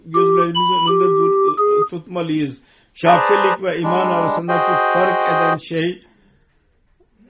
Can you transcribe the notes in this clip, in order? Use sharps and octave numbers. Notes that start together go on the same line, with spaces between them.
G4
B5
G4
G#4
G#4 B4 C5 D5 A5 A#5
G3 G#3 D4
F#4 G#4 C5 D#5 G5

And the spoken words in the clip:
gözlerimizin önünde e, tutmalıyız. Şafilik ve iman arasındaki fark eden şey